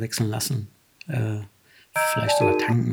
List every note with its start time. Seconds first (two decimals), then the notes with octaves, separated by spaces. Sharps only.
1.96 D#5 A#5 E6 G6 G#6 D7
2.27 D5 G#5 A5
2.40 D#4 F#4 G#4 A#4 A5 D#7